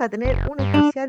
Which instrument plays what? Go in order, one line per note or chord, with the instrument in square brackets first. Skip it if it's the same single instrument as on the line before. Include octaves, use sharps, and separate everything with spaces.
[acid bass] F#1
G2
[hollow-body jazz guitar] D4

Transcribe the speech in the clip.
a tener un especial